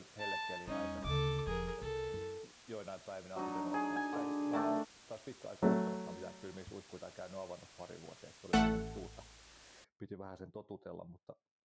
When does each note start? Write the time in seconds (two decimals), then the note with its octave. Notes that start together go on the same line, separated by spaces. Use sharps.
0.19 A5
0.68 E2 G3 C#4 D#4
1.04 D2 C#3 A4 D6
1.47 E1 F3 G#4 A#4
1.82 C2 A4
2.13 F#2 E4
3.36 F#3 D4 D#4
3.74 G#4
3.96 G#5
4.13 D3
4.53 D#3 A3 D4
5.63 F#3 A3
8.53 A1 A3 A4 F#5